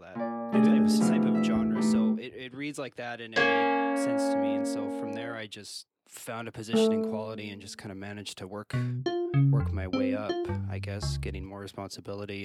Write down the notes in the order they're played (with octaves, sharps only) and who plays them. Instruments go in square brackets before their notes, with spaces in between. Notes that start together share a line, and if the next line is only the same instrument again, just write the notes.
[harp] A#2 D5
A3 D4 G4 G#4 D#5
B2 E3 F3 F5
E5
A3 D#4 G4 B4
[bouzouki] A#3 C#4
[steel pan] A3
[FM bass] B2
F4
C#3
F2
C4
F4
G2
C#2